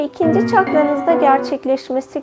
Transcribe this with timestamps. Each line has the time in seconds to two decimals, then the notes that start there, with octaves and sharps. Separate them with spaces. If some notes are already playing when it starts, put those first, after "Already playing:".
0.22 B2 A#3
0.67 C#4 F#5 C7
1.09 B3 F4 B4 C#5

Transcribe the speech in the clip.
ikinci çakranızda gerçekleşmesi